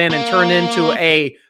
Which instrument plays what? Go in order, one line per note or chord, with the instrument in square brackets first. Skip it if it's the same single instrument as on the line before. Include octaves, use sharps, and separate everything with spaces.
[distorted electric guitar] A#3